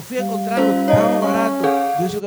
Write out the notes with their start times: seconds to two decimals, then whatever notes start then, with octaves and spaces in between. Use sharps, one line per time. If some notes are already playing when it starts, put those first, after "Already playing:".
0.19 G3 F5
0.57 C#4 F4 C5
0.88 D#4 C#5 D#5 A5
1.22 C#4 C#6
1.63 G#4 A4 F5 F#5